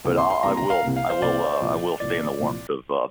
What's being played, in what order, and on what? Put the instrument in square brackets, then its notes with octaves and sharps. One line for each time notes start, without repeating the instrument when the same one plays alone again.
[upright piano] C2 C3 A#3
[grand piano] C6
C6
[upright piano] C2 C3 A#3 [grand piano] A#5
[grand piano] A#5
F5
[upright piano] C2 C3 A#3
[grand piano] F5
C5
[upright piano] C2 C3 A#3 [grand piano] D5
[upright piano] C2 A#2 F3
[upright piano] C2 A#2 F3 [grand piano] D5
[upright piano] C2 A#2 F3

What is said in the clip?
But I'll, I will, I will, uh, I will stay in the warmth of uh,